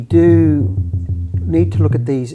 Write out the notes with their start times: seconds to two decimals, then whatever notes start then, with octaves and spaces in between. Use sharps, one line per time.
0.11 F#2
0.28 G2
0.44 F#2
0.61 F#2
0.77 F2
0.93 F2
1.09 F2
1.34 F2
1.58 F#2
1.74 G2
1.91 A#2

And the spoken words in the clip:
do need to look at these